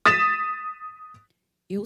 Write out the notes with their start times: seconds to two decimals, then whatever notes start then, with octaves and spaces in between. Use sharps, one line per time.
0.05 D#6 A6 B6 E7